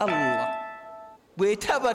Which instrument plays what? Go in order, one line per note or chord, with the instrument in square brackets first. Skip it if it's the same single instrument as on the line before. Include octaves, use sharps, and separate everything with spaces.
[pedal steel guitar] E5 A5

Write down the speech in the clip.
allah bwetaba